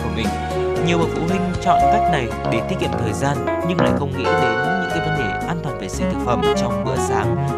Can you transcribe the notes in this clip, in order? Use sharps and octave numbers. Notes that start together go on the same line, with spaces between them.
F#4
G#4
F5
C#2
A1
E4
B1
A4 C5 F#5 F#6
F#3
C#4
B3
G#4
G3
G3
C3
F#4
G4
A#2
C#3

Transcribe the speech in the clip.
của mình. Nhiều bậc phụ huynh chọn cách này để tiết kiệm thời gian nhưng lại không nghĩ đến những cái vấn đề an toàn vệ sinh thực phẩm trong bữa sáng